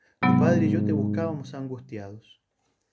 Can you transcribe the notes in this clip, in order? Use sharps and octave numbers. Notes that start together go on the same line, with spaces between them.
G#2 C3 F#3 B3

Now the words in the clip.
Tu padre y yo te buscábamos angustiados.